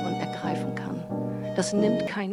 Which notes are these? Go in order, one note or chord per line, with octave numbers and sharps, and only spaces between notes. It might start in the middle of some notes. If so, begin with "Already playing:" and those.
Already playing: B2 G3 A#3 D4 F#5
B2 G3 A#3 D4
B2 G3 A#3 D4
D#5
F#2 C#3 E3 A3 D#5